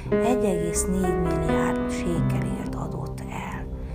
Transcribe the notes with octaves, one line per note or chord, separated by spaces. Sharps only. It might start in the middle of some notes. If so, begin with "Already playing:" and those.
G#3
F#4
E4
B3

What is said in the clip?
1,4 milliárd sékelért adott el.